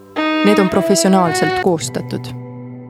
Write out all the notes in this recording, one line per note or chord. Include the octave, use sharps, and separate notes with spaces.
D#4
E4
F#4